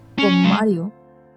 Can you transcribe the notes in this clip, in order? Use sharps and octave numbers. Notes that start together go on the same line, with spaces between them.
C#4
G#3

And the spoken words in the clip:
con Mario,